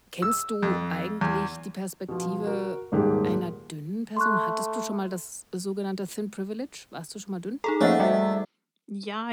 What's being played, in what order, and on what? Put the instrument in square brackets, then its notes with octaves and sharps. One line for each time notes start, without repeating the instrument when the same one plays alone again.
[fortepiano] E6
F2
E2
[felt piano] B2 F3
F#4 A#4
D#1 G#2 A#3 G4 G#4
[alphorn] A3 [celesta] C6 C#6 F#6
[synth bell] D#4 G#4 A4 [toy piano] A#5
[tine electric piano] F3 A#3 C#4 [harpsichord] A3 [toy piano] C#5 D#5 F#5
[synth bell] G3 F#4 [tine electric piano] D5 E5 [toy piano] G5